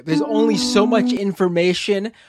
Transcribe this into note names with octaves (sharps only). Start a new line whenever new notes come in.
D4
B3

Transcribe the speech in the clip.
There's only so much information